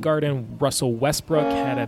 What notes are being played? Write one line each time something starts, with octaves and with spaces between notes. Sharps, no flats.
A#3 C#4